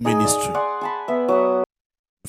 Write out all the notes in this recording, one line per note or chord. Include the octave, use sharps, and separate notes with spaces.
D#4 G#4 D#5
D5 F5 D#6
D5 F#5 G#5 C6
G#5 A5 B5
B3 E5
F#3 F#5 D#6